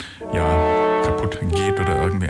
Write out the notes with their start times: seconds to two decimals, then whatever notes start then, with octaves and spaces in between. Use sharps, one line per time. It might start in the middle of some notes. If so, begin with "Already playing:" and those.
0.23 F#3 A3 D#4 A4
1.53 G4